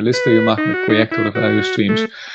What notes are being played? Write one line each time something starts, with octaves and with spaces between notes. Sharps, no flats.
B4
D#4
F#4
D#4
E4
F#4
A3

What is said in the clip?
Liste gemacht mit Projekten oder Value Streams.